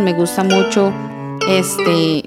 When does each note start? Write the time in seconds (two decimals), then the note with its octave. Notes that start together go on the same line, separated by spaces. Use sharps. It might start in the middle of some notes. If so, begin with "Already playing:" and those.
Already playing: D4
0.20 B3
0.50 A3 A#4
0.80 C#3
1.10 C#3
1.41 G3 A4
1.70 G3
1.79 G4
1.86 G#4